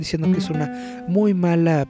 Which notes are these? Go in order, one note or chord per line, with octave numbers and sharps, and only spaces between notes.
F#3
G3
C4
B3